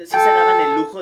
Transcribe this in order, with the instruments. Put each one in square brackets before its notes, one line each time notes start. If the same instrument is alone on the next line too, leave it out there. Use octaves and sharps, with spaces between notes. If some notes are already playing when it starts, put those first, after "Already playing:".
[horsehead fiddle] A4 [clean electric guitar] G5